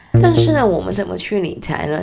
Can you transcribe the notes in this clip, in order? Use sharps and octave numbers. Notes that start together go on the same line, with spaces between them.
A#2
A#2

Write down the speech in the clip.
但是呢，我们怎么去理财呢？